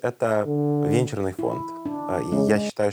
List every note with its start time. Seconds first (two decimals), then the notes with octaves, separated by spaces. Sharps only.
0.46 D3
1.39 E4
1.86 D4
2.32 C#3 G#3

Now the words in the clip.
это венчурный фонд— а, и я считаю,